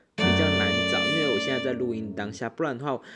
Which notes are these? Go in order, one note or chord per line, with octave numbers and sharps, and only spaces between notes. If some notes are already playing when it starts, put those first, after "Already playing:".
F#2 A3 D5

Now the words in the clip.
比较难找，因为我现在在录音当下，不然的话